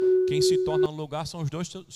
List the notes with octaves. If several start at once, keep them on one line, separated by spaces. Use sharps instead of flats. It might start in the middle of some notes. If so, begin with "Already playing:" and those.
Already playing: F#4
F#4